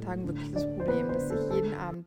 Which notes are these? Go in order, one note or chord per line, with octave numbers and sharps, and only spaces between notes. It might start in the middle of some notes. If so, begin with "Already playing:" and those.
Already playing: A2 G3
D3
D4 D5
C5
B3 B4
C5
D3
A4
D3 A4